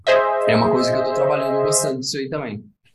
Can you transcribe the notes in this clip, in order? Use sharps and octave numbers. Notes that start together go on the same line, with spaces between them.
G#4 C5 D#5 E5